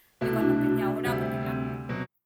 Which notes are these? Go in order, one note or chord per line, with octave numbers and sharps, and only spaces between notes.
C2 B2 A3 F#4
E4
D4 F#4
D2 C3 G3
C4
B2 F#3